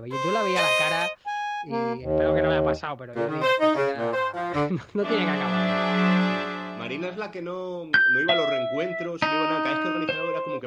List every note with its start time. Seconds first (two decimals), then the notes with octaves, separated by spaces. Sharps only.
0.12 C5
0.56 D#5
1.27 G#5
1.70 A#3
1.99 D#2
3.16 A#2
3.28 D#3
3.42 C5
3.60 D#4
3.74 C#3
3.96 A#2
4.13 C5
4.34 F3
4.53 D3
5.03 F#3 D4 G#4 C5 E5
7.94 G6
8.29 E5
9.22 D#4
10.09 C5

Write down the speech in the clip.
veía, yo la veía la cara y espero que no me haya pasado, pero yo diga, esta chica no tiene que acabar bien. Marina es la que no, no iba a los reencuentros y no iba a nada. Cada vez que organizaban era como que